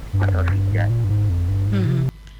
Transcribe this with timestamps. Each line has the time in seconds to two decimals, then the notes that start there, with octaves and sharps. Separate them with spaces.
0.13 G2
0.33 F2
0.51 G2
0.71 G#2
0.90 A#2
1.04 G2
1.09 G#2
1.29 F2
1.49 G2
1.67 G#2
1.86 C3